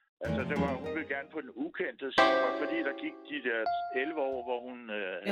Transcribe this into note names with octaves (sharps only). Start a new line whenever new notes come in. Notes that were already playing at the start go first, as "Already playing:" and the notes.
E2 D#3 E3 A3
C3 F3 F4
E2 D#3 F3 G3 G#3 C#4
C4
A#4 D#5
C#4 E4 F#4 G4 C5
F5